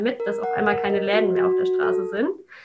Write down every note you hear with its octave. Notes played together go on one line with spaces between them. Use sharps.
A#4
F#5
A#4
D#5
F#4
F#4
F#4
A4